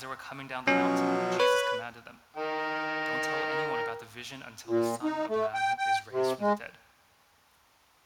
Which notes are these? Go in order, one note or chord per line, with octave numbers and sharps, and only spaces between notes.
B2 F3 F#3 C#4
B4 C#5
D#3 A#4 G5
A#2
D#4
A3
G5
G5
C3
G#3